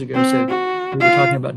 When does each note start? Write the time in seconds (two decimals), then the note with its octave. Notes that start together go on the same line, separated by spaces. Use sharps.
0.14 C4
0.49 F#4
1.00 F4 F5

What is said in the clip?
ago said we were talking about